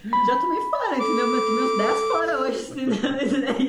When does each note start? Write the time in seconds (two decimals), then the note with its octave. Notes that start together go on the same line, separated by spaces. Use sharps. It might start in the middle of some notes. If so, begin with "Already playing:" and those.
0.13 B5
1.00 A4 D6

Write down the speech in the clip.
já tomei fora, entendeu? Mas tomei uns 10 fora hoje, entendeu?